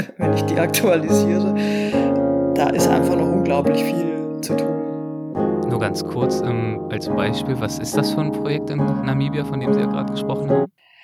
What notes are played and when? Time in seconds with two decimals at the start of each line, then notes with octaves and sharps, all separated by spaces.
0.21 G#2 D#3 G#3 C#4
1.07 G#2 D#3 G#3 C#4
1.92 F2 C#3 F3 A#3 C#4
2.78 F2 C#3 F3 A#3 C#4
3.64 D#3 A#3 C#4
4.49 D#3 A#3 C#4
5.35 F2 D#3 G#3 C4 F#4
6.21 F2 D#3 G#3 C4 F#4
7.06 D#2 C#3 G#3 D#4
7.92 D#2 C#3 G#3 D#4
8.78 D#2 C#3 G#3
9.63 D#2 C#3 G#3
10.49 C3 F#3 C#4 F4 G#4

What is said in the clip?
wenn ich die aktualisiere. Da ist einfach noch unglaublich viel zu tun. Nur ganz kurz ähm, als Beispiel, was ist das für ein Projekt in Namibia, von dem Sie ja gerade gesprochen haben?